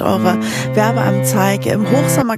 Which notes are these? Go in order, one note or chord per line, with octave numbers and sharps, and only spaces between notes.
A2
C3
C3 E3